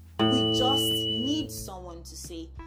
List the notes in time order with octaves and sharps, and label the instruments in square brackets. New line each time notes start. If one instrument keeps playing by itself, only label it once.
[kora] A2 [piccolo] F#7